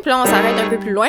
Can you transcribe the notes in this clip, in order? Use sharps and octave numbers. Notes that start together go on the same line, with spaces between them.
G3 A3 D#4 G#4 A#4 C#5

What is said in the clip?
Puis là, on s'arrête un peu plus loin.